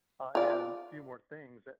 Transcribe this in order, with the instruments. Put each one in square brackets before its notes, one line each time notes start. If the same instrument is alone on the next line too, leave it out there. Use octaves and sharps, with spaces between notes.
[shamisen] F4 D5